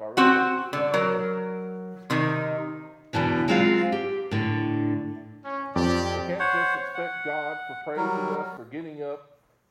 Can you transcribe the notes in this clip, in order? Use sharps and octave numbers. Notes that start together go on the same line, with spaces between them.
C4 F#4 F#5
D3
F#3 A#4
C3 D#3 D#4
E2 G2 B2 D3 E3
F#3 G#3 C4 F4 F5
G4
A2 D3
C#4
F2 G4 D5
C5 C#5 F#5
F#5
F#3 G3 A#4